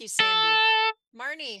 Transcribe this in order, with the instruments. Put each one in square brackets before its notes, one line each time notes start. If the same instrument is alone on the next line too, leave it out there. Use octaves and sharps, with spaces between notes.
[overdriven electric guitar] A4